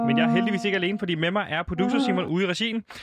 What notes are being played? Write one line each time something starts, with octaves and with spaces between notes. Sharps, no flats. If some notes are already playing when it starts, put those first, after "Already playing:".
Already playing: A#3
B3
C#4
B3